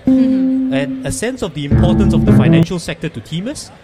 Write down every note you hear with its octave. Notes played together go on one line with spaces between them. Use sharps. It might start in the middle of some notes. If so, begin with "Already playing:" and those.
C4
D1 G1 C#2 A2
A2 C3 G#3
E3